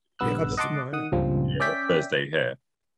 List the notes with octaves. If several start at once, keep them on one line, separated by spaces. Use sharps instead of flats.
A#1 G2 B3 E6 F#6
D#5 F#5 A5 C6 D6
D#3 F#5 D#6
C#2 G2 A#2 C#3 F3 C4
C#4 D5 E5 G5 B6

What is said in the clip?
Yeah, it comes out tomorrow, isn't it? Yeah, Thursday here.